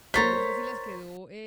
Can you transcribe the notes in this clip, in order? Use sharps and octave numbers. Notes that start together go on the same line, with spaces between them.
A#3 C5 C#5 A#5 A6 B6
A#4